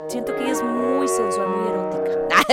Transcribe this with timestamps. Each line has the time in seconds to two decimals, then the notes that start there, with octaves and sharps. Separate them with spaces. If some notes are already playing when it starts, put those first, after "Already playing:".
Already playing: D#3
0.08 F#2
0.24 G#4
0.31 D#3
0.36 C#4
0.45 D#4
0.53 F#2 F#4
0.77 F#2
0.99 F#2
1.21 F#2
1.44 F#3
1.67 D#3
1.90 F#2
2.12 D#3